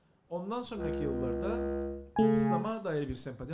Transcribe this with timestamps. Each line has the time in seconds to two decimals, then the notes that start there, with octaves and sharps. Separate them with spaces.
0.74 C#2
2.16 C#3 A3 G#5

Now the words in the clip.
Ondan sonraki yıllarda İslam'a dair bir sempati.